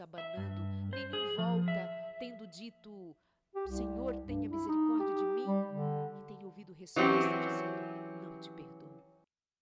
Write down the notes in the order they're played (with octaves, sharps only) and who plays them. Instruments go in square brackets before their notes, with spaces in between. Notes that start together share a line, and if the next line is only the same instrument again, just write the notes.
[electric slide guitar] E5
G2
C5
G#4
F3
E5
[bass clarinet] G4
C2
G2
E4
D#4
G4
G3
D3
[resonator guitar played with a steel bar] E3 F#3 C4 C#4 G4